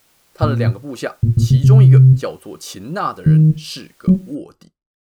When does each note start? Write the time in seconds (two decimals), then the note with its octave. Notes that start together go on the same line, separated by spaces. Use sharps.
0.42 A#2
1.23 A#2
1.37 A#2
1.50 C3
1.64 C3
3.26 D#3
4.08 F#3